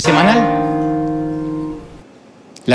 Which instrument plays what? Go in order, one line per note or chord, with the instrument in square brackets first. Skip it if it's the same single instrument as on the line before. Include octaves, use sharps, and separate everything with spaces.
[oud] D#3 F3 D4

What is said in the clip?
semanal la